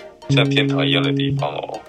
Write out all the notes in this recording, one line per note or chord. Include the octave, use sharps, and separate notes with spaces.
C#3